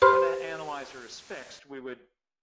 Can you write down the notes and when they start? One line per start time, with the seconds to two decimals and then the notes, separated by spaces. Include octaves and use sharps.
0.02 G4 B4 C5 B5 C6 F6